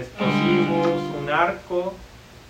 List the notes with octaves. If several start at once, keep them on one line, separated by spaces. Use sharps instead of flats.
D3 G3 G#3
F4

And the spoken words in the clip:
explosivos, un arco